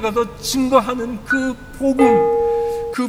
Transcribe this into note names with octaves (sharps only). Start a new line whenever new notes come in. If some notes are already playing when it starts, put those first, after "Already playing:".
F#6
A#4 G#5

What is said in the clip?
가서 증거하는 그 복음, 그